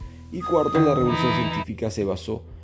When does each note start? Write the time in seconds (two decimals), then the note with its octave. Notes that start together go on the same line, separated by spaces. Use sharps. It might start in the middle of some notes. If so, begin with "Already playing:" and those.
0.41 D#6
0.75 D3 D#3
1.07 E3 D#4 E4